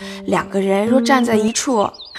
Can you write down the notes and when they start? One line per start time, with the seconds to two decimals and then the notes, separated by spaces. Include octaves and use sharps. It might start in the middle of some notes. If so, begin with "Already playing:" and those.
Already playing: G3
0.87 A#3
1.32 A3